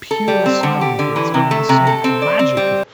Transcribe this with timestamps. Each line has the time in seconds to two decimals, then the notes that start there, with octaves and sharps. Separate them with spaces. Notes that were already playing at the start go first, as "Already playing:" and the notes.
0.11 A4
0.28 G3
0.46 C4
0.63 D3
0.81 G4
0.99 D3
1.16 E3
1.34 C3
1.51 A3
1.69 C3
1.87 A4
2.04 C4
2.22 D5
2.39 C4
2.57 G3